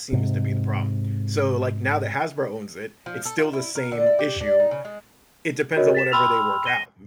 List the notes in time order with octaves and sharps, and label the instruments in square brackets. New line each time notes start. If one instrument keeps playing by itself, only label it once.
[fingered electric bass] G#2 C3
[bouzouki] F3
A4
F4
E4
A#4
D3
E4
G4
D4
D#4
C#3
G#3
[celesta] F#4 A#4 C#5 D#5
A6 B6 E7
G5 B5 C6 E6 F6 F7
A#6 D#7 G7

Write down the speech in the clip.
seems to be the problem. So like now that Hasbro owns it, it's still the same issue. It depends on whatever they work out.